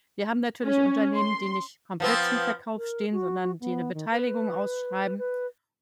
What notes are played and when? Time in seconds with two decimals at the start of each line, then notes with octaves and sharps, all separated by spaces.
0.64 C#4
1.15 C6
2.00 F3 B3 C4
2.78 A#4
3.12 F#4
3.61 B3
3.94 D#3
4.11 B4
5.18 B4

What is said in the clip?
Wir haben natürlich Unternehmen, die nicht komplett zum Verkauf stehen, sondern die eine Beteiligung ausschreiben.